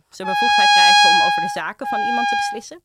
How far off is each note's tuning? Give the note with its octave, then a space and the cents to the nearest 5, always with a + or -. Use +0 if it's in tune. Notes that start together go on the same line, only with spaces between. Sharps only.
G#5 -10
G#5 -35